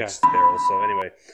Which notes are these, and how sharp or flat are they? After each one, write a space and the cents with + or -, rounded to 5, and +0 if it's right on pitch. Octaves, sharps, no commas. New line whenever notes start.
B5 +5